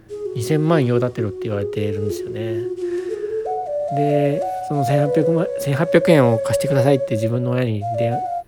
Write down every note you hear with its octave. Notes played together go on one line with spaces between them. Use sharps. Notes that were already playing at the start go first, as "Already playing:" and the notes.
G#4
F#4
G#4
A4
G#4
F4
F#4
F4
F#4
F#4
F4
F#4
A4
G#4
A4
F#5
D5
F5
D5
C#5
F#5
F5
D5
B4
C#5
B4
C#5
F5
D5
F#5
F5